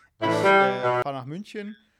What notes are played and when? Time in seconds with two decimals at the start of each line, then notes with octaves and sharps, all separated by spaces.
0.22 A2 E4
0.26 E3
0.32 D4
0.43 G3
0.83 B2